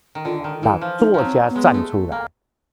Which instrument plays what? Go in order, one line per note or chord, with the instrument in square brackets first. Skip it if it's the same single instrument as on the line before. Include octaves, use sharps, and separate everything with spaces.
[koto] D#3
[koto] D3 [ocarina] F4
[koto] D#3
[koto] E3 [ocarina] E4
[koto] F3
[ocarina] D#4
[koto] F3 F#3
[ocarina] C4
B3
[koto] G#3
A3
A#3